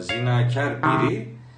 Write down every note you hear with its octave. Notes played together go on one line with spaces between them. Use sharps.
C#5 F5
C3 D#3